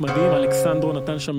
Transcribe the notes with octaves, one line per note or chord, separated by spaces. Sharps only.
C#3 C5 F#5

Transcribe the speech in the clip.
מדהים אלכסנדרו נתן שם